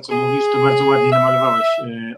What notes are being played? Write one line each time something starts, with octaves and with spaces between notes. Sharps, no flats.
G#4
E5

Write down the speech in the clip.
co mówisz, to bardzo ładnie namalowałeś y,